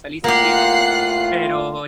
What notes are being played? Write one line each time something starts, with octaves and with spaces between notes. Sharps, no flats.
A2 A#3 F4 G4 F#5 F#6 C7